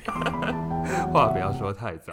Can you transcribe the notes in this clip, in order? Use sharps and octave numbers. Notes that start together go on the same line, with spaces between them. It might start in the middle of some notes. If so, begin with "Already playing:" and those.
D6
E2 C6
E2 B5
E2 A5
E2 G5
F#3 G5
F#5
E2
E5
C3 F#5
C3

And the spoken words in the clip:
话不要说太早。